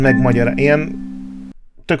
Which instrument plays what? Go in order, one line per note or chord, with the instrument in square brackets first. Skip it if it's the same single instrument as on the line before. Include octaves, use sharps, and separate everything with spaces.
[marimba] G3 C4 A6